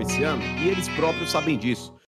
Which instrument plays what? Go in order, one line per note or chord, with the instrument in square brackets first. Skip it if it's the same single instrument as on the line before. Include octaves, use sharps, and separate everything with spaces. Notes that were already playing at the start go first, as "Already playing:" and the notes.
Already playing: [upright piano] E2 B2 F#3
[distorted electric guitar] D#4
D4
D#4
F4
E4
E4
F#4
F4